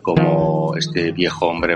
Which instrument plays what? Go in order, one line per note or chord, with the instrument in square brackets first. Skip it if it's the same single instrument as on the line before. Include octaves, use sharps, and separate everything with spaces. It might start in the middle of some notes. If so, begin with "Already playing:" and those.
[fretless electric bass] D#3 F3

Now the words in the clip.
como este viejo hombre